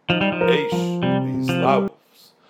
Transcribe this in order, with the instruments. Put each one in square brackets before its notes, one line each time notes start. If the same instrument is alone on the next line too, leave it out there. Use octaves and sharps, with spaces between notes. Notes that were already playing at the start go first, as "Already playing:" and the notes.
[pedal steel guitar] F3 [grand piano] D#4
[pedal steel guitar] G3
F3
[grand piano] A#4
F3
[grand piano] C3 [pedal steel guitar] G3
[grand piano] C3
[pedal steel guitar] F3
[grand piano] G3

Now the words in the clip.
Eish V'Yislavus,